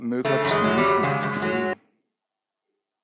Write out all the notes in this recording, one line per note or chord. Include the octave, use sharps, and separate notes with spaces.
C#3 A3
F#2
G#3
F#3
G3
F#2
C#3 G#3
F#2
F#3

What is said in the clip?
möglichst nichts mit zu sehen.